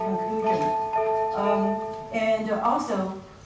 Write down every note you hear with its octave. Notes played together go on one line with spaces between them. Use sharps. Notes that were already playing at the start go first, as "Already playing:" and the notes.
Already playing: A4 E5 A5
A4 E5 A5
A4 E5 A5
A4 E5 A5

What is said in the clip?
conclusion. Um, and also,